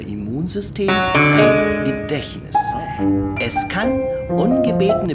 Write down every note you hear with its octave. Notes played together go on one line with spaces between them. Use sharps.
F#3
D3
G#3
G#5
G2
D7
G5
C5
F3
D#5
F3
E5